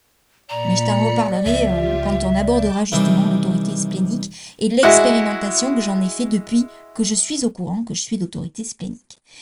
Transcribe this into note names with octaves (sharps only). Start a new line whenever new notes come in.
A#2 D5 A#5 B5 C#7
C#2 F3 F4 G4 E5
D5 A5 D6 G6
C3 D#3 E3 G3
G#3 E4 F#4